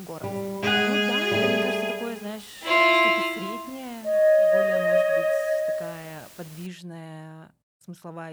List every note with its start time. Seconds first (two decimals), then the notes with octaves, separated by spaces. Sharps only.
0.24 G3
0.63 G#3 G#4 F#5
1.31 G3 A3
2.63 E4 F4
4.04 C#5 D#5